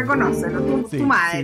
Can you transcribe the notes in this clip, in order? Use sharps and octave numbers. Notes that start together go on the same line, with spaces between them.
D#2 D3 A3 D#4 G4
D3 A3 C4 G4